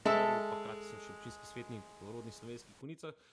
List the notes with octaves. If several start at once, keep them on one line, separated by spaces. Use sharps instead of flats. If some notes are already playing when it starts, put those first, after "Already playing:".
G#3 A4 E5